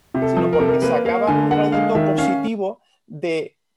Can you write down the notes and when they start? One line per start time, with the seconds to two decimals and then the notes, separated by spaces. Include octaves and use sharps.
0.14 C3
0.22 A4
0.37 F3
0.53 A#4
0.60 C3 A4
0.68 A#4
0.82 A#3 B4
1.05 A#3 F5
1.27 D3 G#5
1.50 A#3 F#5
1.72 G#3 F5
1.95 D#3 E5
2.18 C#4 F5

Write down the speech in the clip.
sino porque sacaban un rédito positivo de,